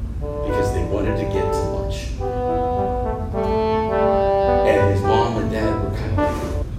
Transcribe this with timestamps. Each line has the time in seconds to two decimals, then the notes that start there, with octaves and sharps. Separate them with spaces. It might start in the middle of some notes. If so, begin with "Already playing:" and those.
0.21 D3
0.49 B2 B4
0.77 D3
1.06 G3 B4
1.34 A4
2.19 B3 G4
2.48 E4
2.76 G3
3.05 A3
3.33 G3 A3
3.90 G3 A3
4.47 B3
4.75 B4
5.03 E3 G4
5.32 A3
5.60 B3 E4
5.89 A2
6.17 D3 D4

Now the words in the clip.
because they wanted to get to lunch. And his mom and dad were kind of like,